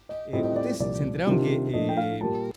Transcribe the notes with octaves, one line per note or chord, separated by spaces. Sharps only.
D#5
A2 G3 C4 F4 D#5
D#5
D5
C2 A#2 F3 D5
C3 D#3 G3 D4 F4
A2 F3 A3 D4 D#5
G5
F5
A#2 G3 A#3 F4 A5